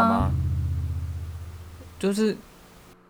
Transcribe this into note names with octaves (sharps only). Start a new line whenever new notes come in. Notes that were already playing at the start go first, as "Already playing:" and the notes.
E2 G2 C3 C4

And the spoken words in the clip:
法吗？就是